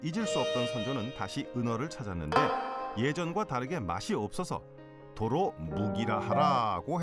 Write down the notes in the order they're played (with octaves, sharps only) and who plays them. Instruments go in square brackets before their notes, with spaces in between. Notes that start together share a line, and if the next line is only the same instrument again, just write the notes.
[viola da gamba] A#4 D#5
[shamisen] A#3 C4
[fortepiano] G3 A#3
[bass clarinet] A#2
[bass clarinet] F#3 [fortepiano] D5 [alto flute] F5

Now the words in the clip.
잊을 수 없던 선조는 다시 은어를 찾았는데 예전과 다르게 맛이 없어서 도로 묵이라 하라고